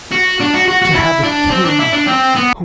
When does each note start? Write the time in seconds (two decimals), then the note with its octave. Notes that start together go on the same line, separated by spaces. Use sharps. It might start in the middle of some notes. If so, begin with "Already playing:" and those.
0.11 F#4
0.40 D4
0.54 F#4
0.68 F#4
0.82 F#4
0.95 E4
1.24 D4
1.51 C4
1.65 D4
1.79 E4
1.92 D4
2.07 C4
2.35 B3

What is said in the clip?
to have a king who